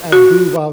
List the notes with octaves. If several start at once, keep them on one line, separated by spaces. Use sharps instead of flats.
F#4